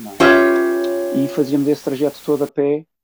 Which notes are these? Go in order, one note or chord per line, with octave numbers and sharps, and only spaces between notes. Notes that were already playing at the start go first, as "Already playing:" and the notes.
C#4 F4 G4 B4 C#5 E5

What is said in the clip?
não é? E fazíamos esse trajeto todo a pé,